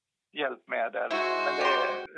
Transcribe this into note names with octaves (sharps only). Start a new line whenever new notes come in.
G#3 E4 F#4 C5
G4 C6